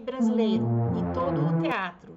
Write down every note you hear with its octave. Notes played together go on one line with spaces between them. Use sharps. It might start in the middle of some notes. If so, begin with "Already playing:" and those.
A#3
A3
A#2
F2
F3
E3
D3
E3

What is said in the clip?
brasileiro! E todo o teatro